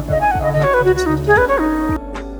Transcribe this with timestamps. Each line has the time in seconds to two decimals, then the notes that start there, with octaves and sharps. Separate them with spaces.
0.11 D#5
0.21 G#5
0.31 F#5
0.43 D#5
0.53 D#5
0.64 C#5
0.74 B4
0.85 F#4
0.96 F#4
1.06 D#4
1.27 G#4
1.37 B4
1.48 C#5
1.58 D#4